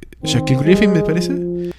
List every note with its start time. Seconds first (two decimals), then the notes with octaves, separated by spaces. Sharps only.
0.23 D#3 C4
0.64 G3 G#3
1.05 F3